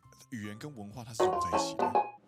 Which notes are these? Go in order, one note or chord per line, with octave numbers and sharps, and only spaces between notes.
F#3 F#4
F4
E3 C#4 A5
B3 A5
G#5